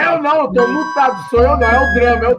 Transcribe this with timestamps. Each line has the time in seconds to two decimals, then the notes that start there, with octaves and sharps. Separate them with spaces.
0.58 B5 C#6 G6
1.37 D2 B3 F5
1.61 G#6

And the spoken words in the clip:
Não é eu não, eu tô mutado, sou eu não, é o drama, é o